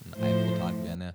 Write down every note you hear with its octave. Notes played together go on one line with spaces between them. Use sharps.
A2 F3 C5